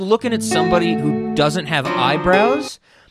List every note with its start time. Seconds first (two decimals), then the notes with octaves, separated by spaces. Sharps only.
0.19 G#1 A3
0.51 F#4
1.85 F3 F#3 D4
2.33 C4 G#4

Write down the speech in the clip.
looking at somebody who doesn't have eyebrows.